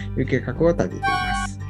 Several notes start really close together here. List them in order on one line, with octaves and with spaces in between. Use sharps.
G5 C#6 F#5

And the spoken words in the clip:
いう計画を立てています。